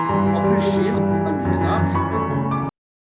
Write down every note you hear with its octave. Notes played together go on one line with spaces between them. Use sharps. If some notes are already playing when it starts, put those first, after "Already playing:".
Already playing: E3 A#5 C6
G2
E3
G3
G3
E3
G2
E3
E3
F#2
E3
F#2
E3 B5 C#6
A3
C#3
D6